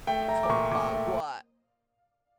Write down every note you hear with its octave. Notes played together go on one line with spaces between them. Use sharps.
A3 G5
A3 A#5
D6
A#2 C#6
C#6
A#2 D6
A3